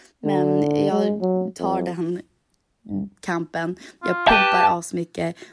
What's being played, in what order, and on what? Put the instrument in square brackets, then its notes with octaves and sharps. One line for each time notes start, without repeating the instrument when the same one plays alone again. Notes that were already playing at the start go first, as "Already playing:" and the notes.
[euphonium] D3
G#3
F#3
F2
[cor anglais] F4
[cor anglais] G4 [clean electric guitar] B4 G5 [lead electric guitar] A5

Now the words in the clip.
Men jag tar den kampen. Jag pumpar asmycket